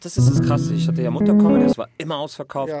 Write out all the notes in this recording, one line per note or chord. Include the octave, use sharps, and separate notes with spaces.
B2
C#3
E3
G#3
C#4
B3